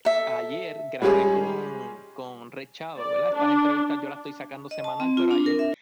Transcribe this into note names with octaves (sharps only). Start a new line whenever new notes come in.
A4 E5
G3 G#3 C#4 G4 G#4
D5
D4
D#5
A5
C4
F4
D4
A#4
E5